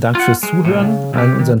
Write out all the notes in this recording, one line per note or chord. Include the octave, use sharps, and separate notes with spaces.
F4 F#5
G#3
C2 A2
C#3
C3 G4
D#3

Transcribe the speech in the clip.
Dank fürs Zuhören, allen unseren